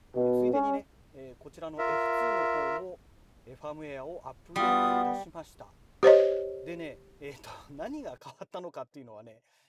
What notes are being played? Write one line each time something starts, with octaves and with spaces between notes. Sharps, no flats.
B2
C#4
F4 A#4 E5
G3 B3 F4 F#4 D#6
G4 C5 C#5 D#5